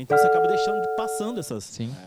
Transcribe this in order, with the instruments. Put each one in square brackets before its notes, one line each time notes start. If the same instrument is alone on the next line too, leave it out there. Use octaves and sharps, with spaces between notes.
[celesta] A4 D5 F#5 F6